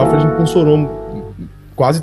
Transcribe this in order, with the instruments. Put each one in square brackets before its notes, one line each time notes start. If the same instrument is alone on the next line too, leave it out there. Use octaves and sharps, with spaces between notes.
[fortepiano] E3 A#3 [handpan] F#4 A4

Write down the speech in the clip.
Alfred impulsionou quase